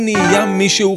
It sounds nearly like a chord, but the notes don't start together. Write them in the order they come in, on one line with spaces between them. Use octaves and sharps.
F#4 D4 G5 B4 A4